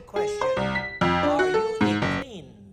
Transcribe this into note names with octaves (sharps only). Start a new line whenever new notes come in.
G#4
C5
C2
B6
F2
D4
F#4
A4
G#2
F#1